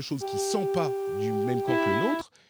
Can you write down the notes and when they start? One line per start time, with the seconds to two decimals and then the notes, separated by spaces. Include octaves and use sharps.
0.20 G4
1.69 E4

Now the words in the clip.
chose qui sent pas du même camp que le nôtre,